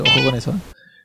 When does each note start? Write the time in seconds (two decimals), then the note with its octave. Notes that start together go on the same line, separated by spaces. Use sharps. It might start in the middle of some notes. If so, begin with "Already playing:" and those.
0.06 A4
0.18 B4